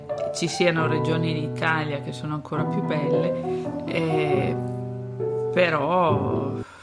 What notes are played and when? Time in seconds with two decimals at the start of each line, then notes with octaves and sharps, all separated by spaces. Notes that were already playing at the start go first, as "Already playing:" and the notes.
Already playing: D3 A3
0.09 D5
0.18 E5
0.47 G5
0.77 B2 A3 B5
2.54 C3 E3 B3 B5
2.83 B5
3.02 B4
3.13 C5
3.43 F#4
3.65 D4
3.87 E4
4.10 F#4
4.26 F#4
4.31 B2 G3 B3 G4
5.20 A4
6.08 A2 G3 B3 G4
6.31 E4